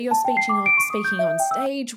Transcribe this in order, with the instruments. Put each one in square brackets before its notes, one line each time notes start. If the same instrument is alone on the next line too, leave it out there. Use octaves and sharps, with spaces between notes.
[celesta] A5
G5
C7
D6
D7
C#6
D#6
G6
E5
G5
E6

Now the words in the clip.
you're speaking on speaking on stage,